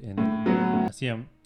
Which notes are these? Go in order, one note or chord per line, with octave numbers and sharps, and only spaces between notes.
A2
F#3 B3
A2